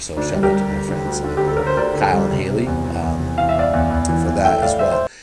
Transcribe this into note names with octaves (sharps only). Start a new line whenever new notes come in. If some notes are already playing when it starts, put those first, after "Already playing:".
D2 D4
G3
G4 A#4
G3
D3
D3
D2
D3
D2 G4
A4
D3 A#4
C5
D2 A#4 D5
D3
G3
C3
C3
E2
E3
E2
C3
E3 F5
E5
E2 D5 F5
E2
E2
E3
E2
A3 E5 G5
A2 D5 F5
A2 C5 E5
C5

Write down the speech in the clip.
So shout out to my friends uh, Kyle and Haley. Um, for that as well.